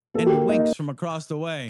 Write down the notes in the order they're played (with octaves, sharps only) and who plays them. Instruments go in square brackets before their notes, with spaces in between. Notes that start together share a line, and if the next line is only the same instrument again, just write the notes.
[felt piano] A#3 [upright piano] A4
[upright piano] G4
[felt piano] A#4
[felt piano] A#3 [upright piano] D#4